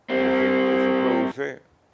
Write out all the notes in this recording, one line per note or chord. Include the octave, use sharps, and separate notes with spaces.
G3 C4